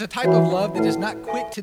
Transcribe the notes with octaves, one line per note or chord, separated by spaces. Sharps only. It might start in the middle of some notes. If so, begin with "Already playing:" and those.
E3 C#4 F#4 C#5 F#5 B5
A2 B4 F#5 A5
A4 E5 G#5 C#6